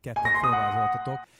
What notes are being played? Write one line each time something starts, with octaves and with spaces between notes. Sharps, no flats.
G#5
A#6
C6
D#6
F#5